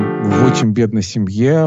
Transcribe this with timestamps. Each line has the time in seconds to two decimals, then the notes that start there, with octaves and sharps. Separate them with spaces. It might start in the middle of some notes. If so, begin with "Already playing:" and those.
Already playing: D3 F3 A3 G4
0.31 D3 F3 A3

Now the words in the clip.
в очень бедной семье.